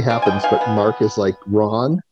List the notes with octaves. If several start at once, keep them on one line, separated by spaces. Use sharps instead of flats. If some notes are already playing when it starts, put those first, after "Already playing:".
Already playing: B2
G#3 D5 F5
G#5
B3 D#5 G5
B2 F5 G#5
B3
B2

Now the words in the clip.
happens. But Mark is like Ron,